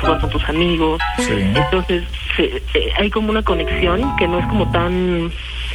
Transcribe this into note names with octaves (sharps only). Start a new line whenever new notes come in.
A#1 C#3 D#5 E5 G5 D#6
G#1
C6 C#6
F#5 G#5 A#5 E6 G#6 B6
B3 B5
C5 F#5 A5 C6 F#6
F#4 G#4 E5
D2
G#5 B5 E6
C#2 A2 B3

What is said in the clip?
jugar con tus amigos. Entonces eh, hay como una conexión que no es como tan